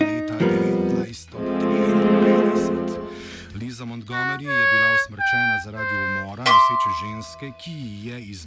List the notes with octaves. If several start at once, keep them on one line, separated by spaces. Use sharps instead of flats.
D#4
F2 F3 G3 A#3 B3
F3 G#3 A3 C4
F#4
C#5
G5
C5
E5 C6 D6